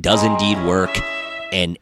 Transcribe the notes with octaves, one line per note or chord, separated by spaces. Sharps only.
C4 G#4 D#5 G#5 A#5 C6
C#4 E4 F#4 C#5
E5